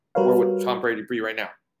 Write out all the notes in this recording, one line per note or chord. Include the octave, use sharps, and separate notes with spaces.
G3 F#4 A#4 B4 C#5 F5